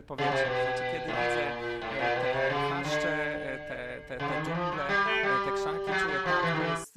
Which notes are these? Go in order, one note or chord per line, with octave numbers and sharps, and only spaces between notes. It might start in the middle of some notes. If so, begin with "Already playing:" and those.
C#3
C3
B2
A2
A#2
A2
A#2
B2
C3
C#3
D3
C#3
D3
D#3
E3
F3
F#3
G3
A3
G3
G3
F#3
F#3
F3
E3
D#3
E3